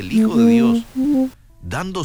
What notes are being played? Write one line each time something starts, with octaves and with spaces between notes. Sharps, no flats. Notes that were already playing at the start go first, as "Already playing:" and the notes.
A3
A#3
C4
D4
C4